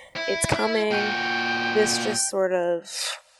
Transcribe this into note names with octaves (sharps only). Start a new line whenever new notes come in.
E4
A#2 F#4 G5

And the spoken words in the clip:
it's coming. This just sort of,